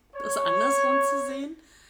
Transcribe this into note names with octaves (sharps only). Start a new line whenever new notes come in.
C#5